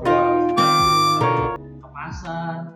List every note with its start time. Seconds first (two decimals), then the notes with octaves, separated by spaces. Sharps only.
0.05 D#4 F4 C5 D#5 G5
0.57 D#3 C4 D6
1.21 B2 D3 D#4 A#4 C#5